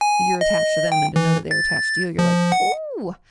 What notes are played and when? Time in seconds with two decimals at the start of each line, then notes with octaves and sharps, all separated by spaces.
0.01 G#5
0.41 D#5
0.92 G5
1.16 E3
1.51 A6
2.19 F3
2.52 F#5